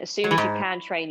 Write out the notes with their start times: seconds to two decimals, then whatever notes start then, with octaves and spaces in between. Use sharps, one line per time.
0.24 F#3
0.31 E3
0.38 G#2